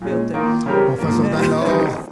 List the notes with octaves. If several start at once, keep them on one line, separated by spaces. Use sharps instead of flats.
A#2 G#3 C#4
D#3 A#3 F4
C#3 G3 C4 G4 A#4
G#2 F3 A#3
A#2 G3 C4 F4 C5
D#3 G3 C4 D#4